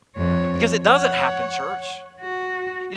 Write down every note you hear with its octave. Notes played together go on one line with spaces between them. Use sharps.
F2 C#5
C#5 F#5
F#4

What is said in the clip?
Because it doesn't happen, church. You